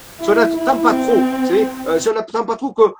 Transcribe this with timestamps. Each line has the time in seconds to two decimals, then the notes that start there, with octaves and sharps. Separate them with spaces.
0.19 E4
0.54 E4
0.89 C4